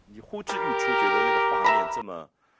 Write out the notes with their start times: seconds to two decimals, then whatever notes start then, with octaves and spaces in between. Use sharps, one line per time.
0.49 G3 G4 A#4
1.64 E5 A#5 B5